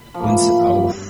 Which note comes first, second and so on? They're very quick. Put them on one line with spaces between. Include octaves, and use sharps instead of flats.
F3 A#3 E3